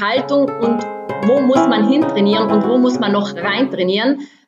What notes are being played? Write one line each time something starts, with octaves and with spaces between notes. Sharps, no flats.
C#3 A4
A4
G#3 C4
C5
C#3 C5
C#5
C5
E3 C4 C#4
C#3 D#4
E4
E3 C4
F#4
C#3
F#3 A3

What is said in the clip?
Haltung und wo muss man hintrainieren und wo muss man noch reintrainieren.